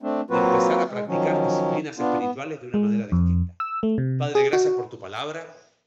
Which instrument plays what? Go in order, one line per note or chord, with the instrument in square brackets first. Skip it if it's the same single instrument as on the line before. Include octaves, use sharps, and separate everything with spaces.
[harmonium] A3 C4 D4
F#3 A#3 C4 F4 F#4 B4
G#3
D#3 F3 F#3 C#4
B3 D4 F4
B3
[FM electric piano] G#3
F2
E6
A3
C3
G#4
F#4